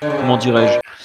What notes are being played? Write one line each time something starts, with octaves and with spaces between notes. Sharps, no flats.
D3
C#3
C3
A#2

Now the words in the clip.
comment dirais-je,